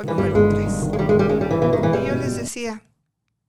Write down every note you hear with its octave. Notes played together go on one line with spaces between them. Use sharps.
D#3 E3
G1 G3
G1 G#3
D#3
G2
D#3
G#3
D#3 G3
G#3
D#3 G3
G#3 C#4
G3
E3 G#4
B2 E3
D#3
E3 G#3
G3 G#4
B2
B2